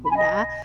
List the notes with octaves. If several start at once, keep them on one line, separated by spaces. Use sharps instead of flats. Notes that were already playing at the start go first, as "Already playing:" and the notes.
B5
G#5
D#5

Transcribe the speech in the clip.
cũng đã